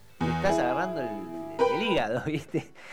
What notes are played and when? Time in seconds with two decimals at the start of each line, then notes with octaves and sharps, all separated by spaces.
0.21 E2
0.49 E4 G#4
1.59 A#4 B4 G5 B5